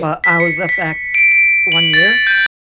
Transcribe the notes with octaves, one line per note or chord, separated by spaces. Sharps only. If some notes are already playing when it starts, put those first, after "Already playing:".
B6
C#7
B6
D7
D7
F#7
A6
G6